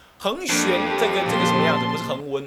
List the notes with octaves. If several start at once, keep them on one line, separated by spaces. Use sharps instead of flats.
F2 A#3 D4
G4
A#2 C#3 A#3 A5 C6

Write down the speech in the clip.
恒玄这个这个什么样子？不是恒温。